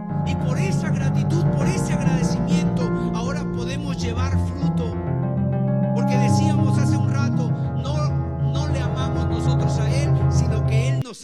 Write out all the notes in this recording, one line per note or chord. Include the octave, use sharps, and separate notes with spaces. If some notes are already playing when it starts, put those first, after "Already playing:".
Already playing: F3 G#3
G1
F2
G1
C#3
C#3
G1
G1
G1
G1
A#1
A#1
A#1
A#1
E3
A#1
A#1
A#1
A#2
F4
A#3
F4
A#2
F4
A#2
A#2
E3
F2
F2
F2
F2
E3
F2
F2
C3
G3
G3
G3
C#4
G3
C#4
C3
G#2
G#2
G#2
A#3
G#2
A#3
A#3
E3
C#3
E2
E2
C#3
E2
C#3
C#3
E2
E1
E1
E2
E2
E2
C#3
E1
E1
E1
C3
E2
E1
C3
C3